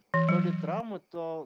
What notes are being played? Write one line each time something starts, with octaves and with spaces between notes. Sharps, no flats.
E3
F#3